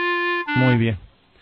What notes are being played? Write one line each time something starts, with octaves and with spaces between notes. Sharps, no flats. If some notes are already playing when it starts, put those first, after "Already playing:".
Already playing: F4
D4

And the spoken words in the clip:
muy bien